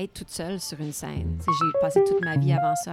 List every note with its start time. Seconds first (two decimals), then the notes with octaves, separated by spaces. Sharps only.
1.17 E2
1.48 C#6
1.61 E6
1.75 C#5
1.96 G4
2.23 G#6
2.36 C#3
2.58 F5